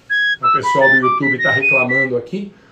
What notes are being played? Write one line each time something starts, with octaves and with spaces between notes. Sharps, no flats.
G#6
E6
B5
A6
D6
B6
A#6
D#7
B6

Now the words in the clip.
O pessoal do YouTube está reclamando aqui.